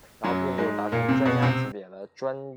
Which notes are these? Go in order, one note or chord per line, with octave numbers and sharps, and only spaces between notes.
F#2 F#3
G#2 G#3
A#2 A#3
C3 C4
B2 B3
C3 C4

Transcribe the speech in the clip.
然后并没有达成专家级别的专